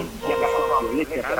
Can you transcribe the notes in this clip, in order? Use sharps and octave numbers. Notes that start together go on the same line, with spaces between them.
A#4 C5